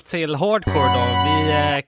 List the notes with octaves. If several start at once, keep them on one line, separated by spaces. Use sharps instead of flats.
F#2 F#5 B5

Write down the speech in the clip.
till hardcore då. Vi eh,